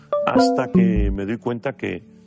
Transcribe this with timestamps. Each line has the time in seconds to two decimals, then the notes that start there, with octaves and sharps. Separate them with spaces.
0.13 D5
0.35 C4 B4 F5
0.75 F#3
0.96 A1